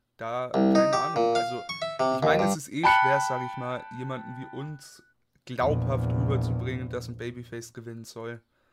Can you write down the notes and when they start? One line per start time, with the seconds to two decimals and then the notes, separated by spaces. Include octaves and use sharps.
0.54 C2
0.75 D#4
0.93 G4
1.16 A#2
1.35 F5
1.69 C#6
1.82 E5
2.00 C3
2.23 D#2
2.39 G2
2.83 G5 A5 B5 F#6 C#7
5.60 A#1 E2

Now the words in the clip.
Da, keine Ahnung. Also, ich meine, es ist eh schwer, sage ich mal, jemanden wie uns glaubhaft rüberzubringen, dass ein Babyface gewinnen soll.